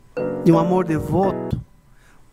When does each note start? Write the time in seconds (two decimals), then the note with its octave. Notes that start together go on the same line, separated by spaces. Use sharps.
0.17 F#2 C#3 F#3 A#3 D4 B4
0.52 D3 F#3 A3 D4 F4 D5
0.88 G#2 D#3 F#3
1.23 B2 F#3 B3 E4 G#4 D#5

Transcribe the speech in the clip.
de um amor devoto